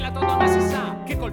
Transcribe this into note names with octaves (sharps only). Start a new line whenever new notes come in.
F3 G4
G#3 F#4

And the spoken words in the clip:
la tua donna si sa che col